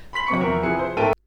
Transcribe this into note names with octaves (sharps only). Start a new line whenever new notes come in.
B5 C6 B6 F#7
C3 C4 C#6 C#7
E2 A#4 E5
C3 F3 E4 G#4 B4 C#7
C5
G#2 A3 A4 A#4 G5 D#7